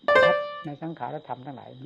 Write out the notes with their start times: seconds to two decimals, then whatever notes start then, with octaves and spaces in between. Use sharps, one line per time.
0.08 D5
0.15 C5
0.23 D5